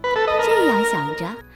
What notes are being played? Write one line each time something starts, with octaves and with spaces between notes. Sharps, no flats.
B4
A4
D#5
A#4
A#4